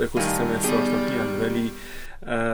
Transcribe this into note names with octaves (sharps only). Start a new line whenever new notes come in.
A2 D#3 G3 F5 G#5
B3 G4 G#4 D5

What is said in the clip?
اکوسیستم استارتاپی هن ولی